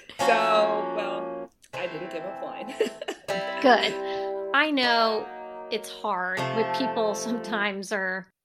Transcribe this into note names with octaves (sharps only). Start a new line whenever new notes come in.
F3 A#3 C#4 F#4
E3 A3 C4 E4
G3 C4 E4
F#3 A#3 D#4
C3 F3 A3